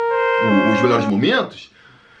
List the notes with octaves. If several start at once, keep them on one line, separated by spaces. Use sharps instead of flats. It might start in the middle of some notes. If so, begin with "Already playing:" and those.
Already playing: A#4
C5
C#4